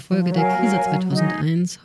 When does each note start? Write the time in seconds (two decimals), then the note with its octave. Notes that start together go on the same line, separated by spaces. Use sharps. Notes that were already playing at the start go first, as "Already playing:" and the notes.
0.12 F3
0.32 F#3 A#4 F5 G#5
0.59 F#3
0.85 F#3
1.12 F#3 D#4 G#4 D#5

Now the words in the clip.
Folge der Krise 2001